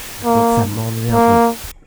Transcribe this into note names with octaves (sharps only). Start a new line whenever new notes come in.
A#3
A#3